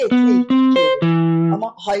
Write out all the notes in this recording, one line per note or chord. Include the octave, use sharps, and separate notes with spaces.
B3
C4
C5
E3